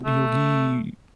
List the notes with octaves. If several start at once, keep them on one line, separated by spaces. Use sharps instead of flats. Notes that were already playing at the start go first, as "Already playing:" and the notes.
A3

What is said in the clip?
Yogi